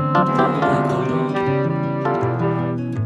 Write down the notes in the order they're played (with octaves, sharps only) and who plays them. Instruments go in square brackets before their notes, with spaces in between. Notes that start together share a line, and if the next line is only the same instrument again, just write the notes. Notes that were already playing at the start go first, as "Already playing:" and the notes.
Already playing: [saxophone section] C4
[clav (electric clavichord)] D4 F4
[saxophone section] E2
[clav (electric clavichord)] E4 G4
[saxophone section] C3 [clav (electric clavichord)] D4 F4
[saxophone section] G3
G3
G3
[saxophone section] E2 [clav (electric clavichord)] F4 A4
[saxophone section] G3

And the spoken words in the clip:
todo